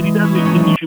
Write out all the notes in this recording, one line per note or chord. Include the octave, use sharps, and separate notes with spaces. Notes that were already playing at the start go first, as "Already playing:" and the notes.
Already playing: E3 G#3
C#4 E4
B3 D#4
A3 C#4
F#3 A3